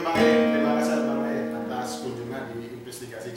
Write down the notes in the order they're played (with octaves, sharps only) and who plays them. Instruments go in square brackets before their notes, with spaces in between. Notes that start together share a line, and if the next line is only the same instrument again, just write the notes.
[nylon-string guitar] A#3 C4 D#4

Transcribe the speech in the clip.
Bang E, terima kasih Bang E atas kunjungan di investigasi